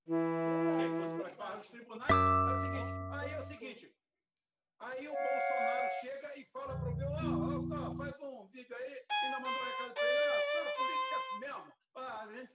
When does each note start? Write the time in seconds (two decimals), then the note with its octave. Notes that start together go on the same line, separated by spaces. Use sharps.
0.08 E3 E4
2.09 F#2 E5 D6 E6
5.11 C#5 F5 F#5
6.67 D#2 G#2 C#3 E3
7.18 E3 B3 E4
9.10 G#5
9.44 C5
9.96 D5
10.77 C5